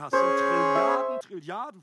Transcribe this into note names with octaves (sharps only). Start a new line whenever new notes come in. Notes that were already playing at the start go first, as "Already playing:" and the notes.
C#4 G#4 C5 C#5
E5